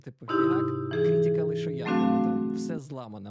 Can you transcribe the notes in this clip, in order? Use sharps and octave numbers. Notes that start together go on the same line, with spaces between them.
G#2 C3 D#4 E4 G4
E3 G#4
F#3 A3 C4 D4 F#4 F5